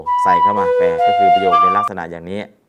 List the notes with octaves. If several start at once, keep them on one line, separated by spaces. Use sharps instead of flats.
B5
B4
F5
D6